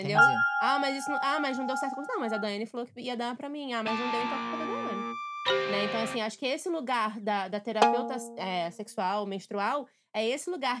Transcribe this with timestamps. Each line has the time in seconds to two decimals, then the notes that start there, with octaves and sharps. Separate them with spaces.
0.15 G5 G#5 F6
3.87 A#2 A5 D6
5.46 D#2 C4 G4 C5 B5
7.82 A#3 G#5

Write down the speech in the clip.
Entendeu? entendi. Ah, mas isso não, ah, mas não deu certo. Não, mas a Daiane falou que ia dar pra mim. Ah, mas não deu, então a culpa é da Daiane. Né? Então, assim, acho que esse lugar da, da terapeuta é, sexual, menstrual, é esse lugar